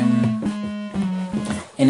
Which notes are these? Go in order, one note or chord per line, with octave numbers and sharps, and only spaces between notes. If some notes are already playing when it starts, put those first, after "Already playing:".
Already playing: A3
G#3
G3
F#3
G#3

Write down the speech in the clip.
mm, en